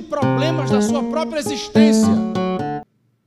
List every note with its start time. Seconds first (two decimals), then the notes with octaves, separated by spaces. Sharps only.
0.22 C3
0.70 G#3
0.88 A#3
1.46 G#4
1.75 A3
2.03 G2
2.16 F#3
2.35 F#3
2.59 D3